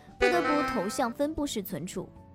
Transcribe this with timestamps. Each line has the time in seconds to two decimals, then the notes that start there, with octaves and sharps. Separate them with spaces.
0.22 B3
0.33 E3
0.44 C4